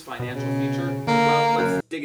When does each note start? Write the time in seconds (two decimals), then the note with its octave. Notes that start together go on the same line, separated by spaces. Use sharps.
0.20 B2
0.35 C#3
1.07 D3 A#3
1.57 F#2